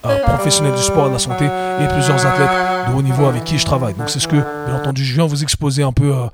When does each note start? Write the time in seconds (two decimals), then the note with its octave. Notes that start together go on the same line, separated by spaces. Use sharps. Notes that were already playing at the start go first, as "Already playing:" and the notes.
0.09 C#4
0.23 A#3
0.38 G3
1.29 F#3
3.09 F#3
3.17 E3
3.26 D3
3.36 E3
3.98 D3
4.21 E3
4.33 D3
4.44 D3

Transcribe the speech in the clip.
professionnels du sport et de la santé et plusieurs athlètes de haut niveau avec qui je travaille. Donc c'est ce que, bien entendu, je viens vous exposer un peu.